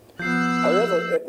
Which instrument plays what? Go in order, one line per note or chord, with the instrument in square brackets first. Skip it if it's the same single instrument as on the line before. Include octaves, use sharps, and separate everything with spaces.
[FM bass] F3 [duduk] B3 [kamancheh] E6 F#6 [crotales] G6 C7